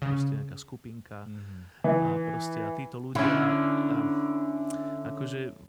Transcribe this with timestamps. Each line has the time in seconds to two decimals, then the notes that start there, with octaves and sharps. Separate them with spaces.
0.02 C#3
1.84 E3
3.15 D3 C#4 E4